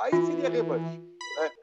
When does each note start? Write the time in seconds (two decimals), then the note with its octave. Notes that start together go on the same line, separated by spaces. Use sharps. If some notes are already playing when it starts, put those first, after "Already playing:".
0.12 E3 F4
1.21 B5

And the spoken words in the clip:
Aí seria revanche. né?